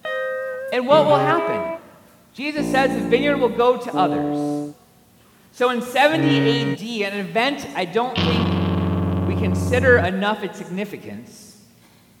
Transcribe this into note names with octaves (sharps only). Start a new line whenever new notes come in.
C5 D#5
D3 F#3 G#3 A4
C#3 C#4 G4 G#4
E4
A#1
D3
C#3 A#4
F#2 E3